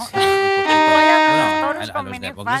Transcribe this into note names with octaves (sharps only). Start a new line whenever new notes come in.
G4
D#4